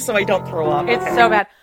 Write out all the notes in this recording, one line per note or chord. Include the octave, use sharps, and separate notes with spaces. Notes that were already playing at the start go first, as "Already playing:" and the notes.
Already playing: F1
F1
F3 F4
F#4
F#1 F4